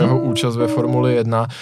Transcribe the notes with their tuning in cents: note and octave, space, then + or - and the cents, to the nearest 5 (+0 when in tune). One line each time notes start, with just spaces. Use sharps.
E4 +20 D5 +20
D#4 +0 D5 -35